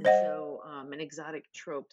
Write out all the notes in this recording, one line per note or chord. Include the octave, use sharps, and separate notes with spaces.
C5 D#5 F#5